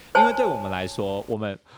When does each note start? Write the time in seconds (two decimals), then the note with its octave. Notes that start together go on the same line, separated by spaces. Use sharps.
0.15 C5 C#5 G#5 A5